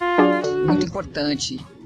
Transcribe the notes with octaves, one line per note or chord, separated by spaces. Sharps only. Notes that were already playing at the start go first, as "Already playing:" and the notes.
Already playing: F4
F#3 D4 G#4 D5
D3 F#4
F#3 D4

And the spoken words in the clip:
muito importante,